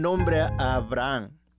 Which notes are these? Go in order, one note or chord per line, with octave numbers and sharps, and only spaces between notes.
G#1 C#2 G#2 C5 G#5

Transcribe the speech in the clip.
nombre a Abraham.